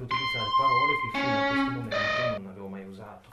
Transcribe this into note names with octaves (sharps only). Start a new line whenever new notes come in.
C6
C#4
D5 D#5